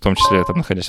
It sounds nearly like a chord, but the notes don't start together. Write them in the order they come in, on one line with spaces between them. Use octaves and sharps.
A5 C6 C#5